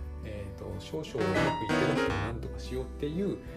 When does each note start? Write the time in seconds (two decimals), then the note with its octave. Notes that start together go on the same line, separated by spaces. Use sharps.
1.18 D#3 F#3
1.34 B1 F2 E3 D4 D#5 B6
1.47 A#5
1.69 D#3 B3 E4 C#5
1.95 C4 C#4 G#4 A#4
2.10 D#2